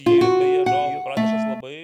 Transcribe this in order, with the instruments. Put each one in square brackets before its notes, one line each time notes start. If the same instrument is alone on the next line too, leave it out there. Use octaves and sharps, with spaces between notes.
[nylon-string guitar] F4
F#4
F#5
A3